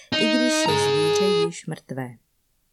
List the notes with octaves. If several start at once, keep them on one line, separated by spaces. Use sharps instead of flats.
D#4
G#4 A#5